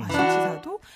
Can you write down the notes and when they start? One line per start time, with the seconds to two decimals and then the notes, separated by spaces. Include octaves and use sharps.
0.09 E3
0.14 D4
0.19 F#4